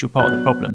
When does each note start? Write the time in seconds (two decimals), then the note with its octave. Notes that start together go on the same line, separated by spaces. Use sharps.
0.19 F#3 B3 D4 F#4 B4 F#6